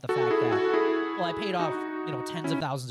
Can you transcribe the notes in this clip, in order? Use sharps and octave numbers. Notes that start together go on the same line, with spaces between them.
F#4 A4
E4 G#4
F#4 A4
E4 G#4
D#4 F#4
C#4 E4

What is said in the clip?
the fact that, well, I paid off you know tens of thousands